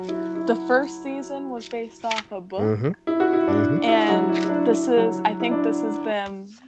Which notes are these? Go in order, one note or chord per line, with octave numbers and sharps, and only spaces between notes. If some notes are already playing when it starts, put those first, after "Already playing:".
Already playing: F#3 F#4
E4
E4
E4
F#4
E4
D4
E4
F#3 F#4
E4
E4
D4
E4
F#3 F#4
E4
D4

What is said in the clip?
the first season was based off a book mm-hmm. Mm-hmm. and this is i think this is them